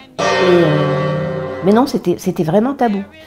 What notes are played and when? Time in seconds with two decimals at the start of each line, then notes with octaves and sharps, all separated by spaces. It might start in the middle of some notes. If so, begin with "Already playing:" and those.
0.19 F#2 C3 A#3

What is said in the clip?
Euh, mais non, c'était, vraiment tabou.